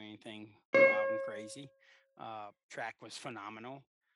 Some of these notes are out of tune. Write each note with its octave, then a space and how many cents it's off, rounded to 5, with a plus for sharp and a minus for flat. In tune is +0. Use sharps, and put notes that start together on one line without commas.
C#5 -40